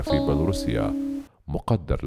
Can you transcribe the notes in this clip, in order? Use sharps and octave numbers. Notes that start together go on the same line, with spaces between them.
C#4 D#4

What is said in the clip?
في بيلاروسيا مقدر